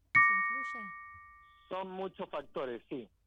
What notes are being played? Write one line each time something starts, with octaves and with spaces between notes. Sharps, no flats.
D6 A#6 C#7